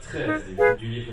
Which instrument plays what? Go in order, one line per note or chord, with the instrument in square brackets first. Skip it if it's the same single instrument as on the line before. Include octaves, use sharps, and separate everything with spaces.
[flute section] D#4
G#4 B4 F5